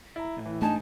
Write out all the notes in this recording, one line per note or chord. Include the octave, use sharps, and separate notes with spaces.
E4 A#5
E3
G#3 A3 D4 D#4 G#5 A5